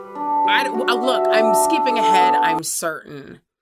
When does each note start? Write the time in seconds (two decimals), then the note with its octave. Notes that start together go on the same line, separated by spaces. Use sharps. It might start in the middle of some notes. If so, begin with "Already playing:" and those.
Already playing: G3 G4 B4
0.15 D4
0.45 G3
0.74 F#4
1.03 E5
1.33 D4
1.61 D4
1.91 A4
2.20 B3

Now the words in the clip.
I uh, look. I'm skipping ahead. I'm certain,